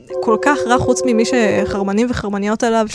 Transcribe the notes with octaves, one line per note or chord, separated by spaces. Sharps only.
F#4 C5